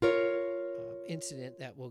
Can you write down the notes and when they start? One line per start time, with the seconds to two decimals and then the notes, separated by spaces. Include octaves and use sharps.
0.02 F4 A#4 C#5